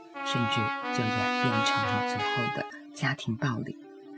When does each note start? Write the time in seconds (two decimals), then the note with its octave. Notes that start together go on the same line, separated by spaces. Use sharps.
0.15 C#4
0.83 B3
1.51 C#4
1.84 B3
2.19 G#4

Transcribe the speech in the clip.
甚至就演变成了最后的家庭暴力。